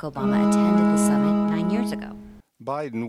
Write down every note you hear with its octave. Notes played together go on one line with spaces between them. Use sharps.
G#3 E4